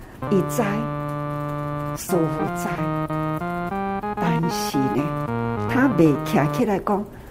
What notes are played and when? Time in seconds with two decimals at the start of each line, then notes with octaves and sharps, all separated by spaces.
0.22 C3
0.27 D3
2.09 F3
2.15 D#3
2.39 G3
2.47 F3
2.78 D#3
3.10 D#3
3.41 F3
3.71 G3
4.03 G#3
4.17 G#3
4.26 A#3
4.43 A#3
4.50 G#3
4.73 G#3
4.98 D3
5.28 A#2
5.57 G#2
5.68 A#2
5.80 C3
5.91 D3
6.05 D3
6.15 D#3
6.38 D3